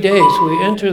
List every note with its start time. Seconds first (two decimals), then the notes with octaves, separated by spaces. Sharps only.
0.11 E4 D6
0.20 B5
0.29 G4 B4 C6
0.38 B5
0.48 E4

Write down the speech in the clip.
days, we enter